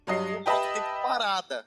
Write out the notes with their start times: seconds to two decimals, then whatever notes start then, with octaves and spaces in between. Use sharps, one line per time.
0.07 G2 F#3 D#5 C7
0.46 G4 B4 D#5 E5 A5 B5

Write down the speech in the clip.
por muito tempo parada.